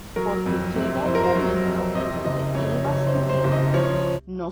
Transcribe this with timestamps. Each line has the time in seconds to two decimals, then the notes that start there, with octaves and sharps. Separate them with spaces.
0.16 F#3 A#4
0.46 F2
0.76 C3
1.06 F2 C5
1.15 A#4
1.24 C5
1.35 F#3
1.65 F2
1.95 C3 D#5
2.25 F#1 D#5
2.55 F2 C#5
2.84 F#1 C#5
3.07 C5
3.15 C3
3.29 C5
3.44 F#1
3.52 D#5
3.74 F3 C#5